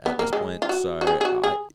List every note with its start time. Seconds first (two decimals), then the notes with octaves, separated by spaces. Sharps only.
0.06 B3
0.19 A#3
0.33 G#3
0.62 F4
0.69 F#4
1.01 F#4
1.07 G#4
1.21 G#4
1.25 F#4
1.43 G#4